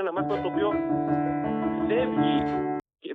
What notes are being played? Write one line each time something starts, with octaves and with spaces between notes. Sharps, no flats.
D3
B4
E4
E4
D3
D3
B4
A3
E4
E4
A3
D3
A4
F#4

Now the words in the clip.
ένα μάθημα το οποίο φεύγει και